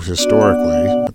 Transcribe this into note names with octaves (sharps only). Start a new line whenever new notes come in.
B3 D4 F#4 D5
F#5
D5
F#5